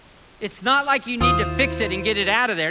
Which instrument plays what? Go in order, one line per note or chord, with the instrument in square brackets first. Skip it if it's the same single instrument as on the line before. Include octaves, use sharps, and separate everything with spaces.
[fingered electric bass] D#2 [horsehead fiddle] E4 C5 [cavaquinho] F4 D#6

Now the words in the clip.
It's not like you need to fix it and get it out of there.